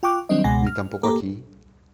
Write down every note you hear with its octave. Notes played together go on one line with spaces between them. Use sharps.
F4 G5 C#6 D6 F#6
D#3 F#3 G3 C4 D4 D#5
C#2 B2 G#3 F#5 G#5 A#6
F6
A#3 G4 A4 A#5 D6